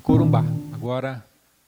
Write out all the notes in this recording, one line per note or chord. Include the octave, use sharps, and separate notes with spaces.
A#2 D#3 C4 D4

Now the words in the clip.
Corumbá, agora